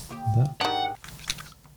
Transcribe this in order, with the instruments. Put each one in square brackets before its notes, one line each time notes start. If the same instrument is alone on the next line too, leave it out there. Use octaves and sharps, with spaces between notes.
[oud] D#2 F4 G4
[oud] G#2 G4 [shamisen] D#3 D4 [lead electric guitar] F#5